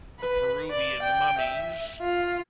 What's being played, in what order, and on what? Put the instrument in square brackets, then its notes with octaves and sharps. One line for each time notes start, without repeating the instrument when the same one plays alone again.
[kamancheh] B4
D5
G5
E5
F4